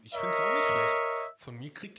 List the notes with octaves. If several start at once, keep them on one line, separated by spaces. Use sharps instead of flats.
A#4 C#5 D#5 E5